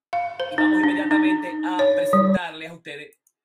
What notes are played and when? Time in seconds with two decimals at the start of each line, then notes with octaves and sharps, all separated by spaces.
0.13 F5
0.40 C5
0.58 D#4
0.83 D4
1.11 D#4
1.79 C#5
2.13 G3